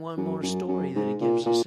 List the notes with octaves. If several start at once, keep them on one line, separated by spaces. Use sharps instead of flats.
F#2
F#2
F#2
G#2
A#2
A#2